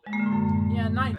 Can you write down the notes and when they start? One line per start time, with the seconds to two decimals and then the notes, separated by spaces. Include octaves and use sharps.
0.07 G#3
0.13 A#3
0.19 D3
0.26 A2
0.32 F#2